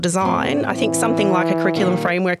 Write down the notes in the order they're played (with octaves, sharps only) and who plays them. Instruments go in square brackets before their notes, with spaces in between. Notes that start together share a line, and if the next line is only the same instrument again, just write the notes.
[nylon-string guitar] A2 C4
[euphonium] E3
[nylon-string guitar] A#2 D#3 G3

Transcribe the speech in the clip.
design, I think something like a curriculum framework